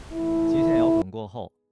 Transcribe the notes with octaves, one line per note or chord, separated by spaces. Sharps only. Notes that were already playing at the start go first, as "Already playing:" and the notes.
A2 E3 A3 E4